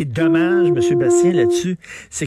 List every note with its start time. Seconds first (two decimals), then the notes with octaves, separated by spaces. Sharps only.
0.19 E4
0.48 F4
0.76 F4
1.05 F4
1.33 F4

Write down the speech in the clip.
est dommage, M. Bastien, là-dessus, c'est